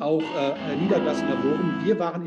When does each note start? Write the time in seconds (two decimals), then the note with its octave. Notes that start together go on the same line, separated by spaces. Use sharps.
0.21 D4 A#5
0.56 E2 G#3 C4
0.89 E4 F4 B4